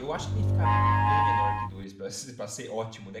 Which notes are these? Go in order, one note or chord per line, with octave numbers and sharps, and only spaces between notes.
G1
G#5 A#5 C6